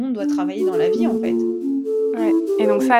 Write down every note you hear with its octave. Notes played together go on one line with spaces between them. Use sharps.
D4
F#4
A4
A#3
F4
C#4
A4
E4
G4
C5
C4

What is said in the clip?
monde doit travailler dans la vie, en fait. Ouais et donc ça,